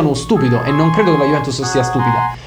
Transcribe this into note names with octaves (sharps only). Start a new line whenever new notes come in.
C#6
G#4 A4
G#5 C6 C#6
F#3 F#4 G#4 F#5
F#5 G#5 A#5 C6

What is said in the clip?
uno stupido e non credo che la Juventus sia stupida.